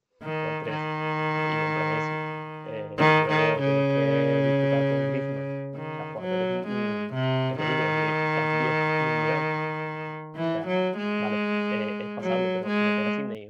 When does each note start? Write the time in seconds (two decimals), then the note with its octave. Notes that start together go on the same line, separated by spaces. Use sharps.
0.23 D#3
0.69 D#3
2.98 D#3
3.29 D#3
3.60 C#3
5.75 D#3
6.21 F#3
6.67 G#3
7.14 C3
7.59 D#3
10.36 E3
10.67 F#3
10.97 G#3
12.21 F#3
12.67 G#3